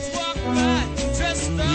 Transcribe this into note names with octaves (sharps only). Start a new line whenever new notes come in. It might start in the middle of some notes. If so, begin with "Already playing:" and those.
Already playing: C#4
B3 E4
C#4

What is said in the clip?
Walk by, dressed